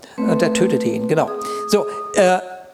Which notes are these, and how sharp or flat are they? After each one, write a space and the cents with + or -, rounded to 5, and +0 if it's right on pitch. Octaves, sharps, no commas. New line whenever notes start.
A3 +0 C4 +0 B4 +0
G#4 +5 D#6 -15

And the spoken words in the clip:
und er tötete ihn, genau. So, äh,